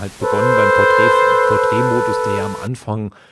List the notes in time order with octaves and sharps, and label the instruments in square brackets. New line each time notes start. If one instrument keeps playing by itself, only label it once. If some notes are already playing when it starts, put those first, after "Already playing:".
[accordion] A4 B4 [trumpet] C5